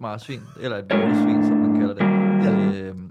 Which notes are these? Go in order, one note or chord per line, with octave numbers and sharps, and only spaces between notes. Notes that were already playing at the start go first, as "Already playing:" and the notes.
F#3 G#3 F4 A4 A#4 C#5
A2 A#3 D4
D#3 F#3 G3 A#3